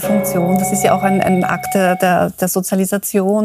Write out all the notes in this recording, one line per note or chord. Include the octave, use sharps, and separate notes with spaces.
C#2 G3 C#5 F#5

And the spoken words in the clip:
Funktion. Das ist ja auch ein, ein Akt der, der, Sozialisation.